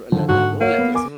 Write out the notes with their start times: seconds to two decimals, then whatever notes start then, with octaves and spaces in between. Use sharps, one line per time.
0.12 D3 D#3 F3
0.29 G#2 D3 F#4
0.61 A#3 C#5 F#5
0.78 B3
0.94 A#4 G#5 D6